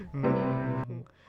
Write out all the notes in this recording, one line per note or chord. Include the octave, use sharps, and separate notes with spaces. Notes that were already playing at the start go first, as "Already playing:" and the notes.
C3 G3 C4 E4 B4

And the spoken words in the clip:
嗯哼哼哼，